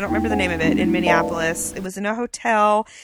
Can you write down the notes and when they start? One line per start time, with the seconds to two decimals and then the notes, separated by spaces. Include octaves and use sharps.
0.06 E2 A#3 D#4 E4 G5
0.29 C#4 G#4 C5 F#5 G#5
0.62 E3 G#3 C4 D4 D#4 F#4
0.79 A3 E4
1.06 A#4 B4 D5 D#5 F5 A5